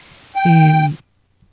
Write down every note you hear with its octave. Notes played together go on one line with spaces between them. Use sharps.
G5